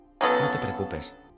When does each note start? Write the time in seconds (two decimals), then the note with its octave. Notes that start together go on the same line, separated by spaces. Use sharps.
0.21 C#3 F#3 B3 A4